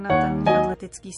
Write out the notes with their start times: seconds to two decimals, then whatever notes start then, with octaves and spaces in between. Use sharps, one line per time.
0.10 D#2 C#5 F#5
0.46 F#3 D#5 G#5